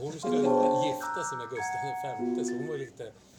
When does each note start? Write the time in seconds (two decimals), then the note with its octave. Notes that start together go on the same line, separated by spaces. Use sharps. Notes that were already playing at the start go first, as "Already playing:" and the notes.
0.23 B3 F#4 G#4 F5 C6
0.43 D4 C5 C#5 G5 A5
1.01 A#5 D6 E6 F#6 G6
1.55 F#5 A#5 G#6 C#7
2.19 B3 F4 F#4
2.48 A6